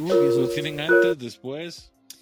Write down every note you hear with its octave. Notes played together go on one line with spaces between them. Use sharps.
F4 A#4 C#5
F4 A#4 C#5 F#6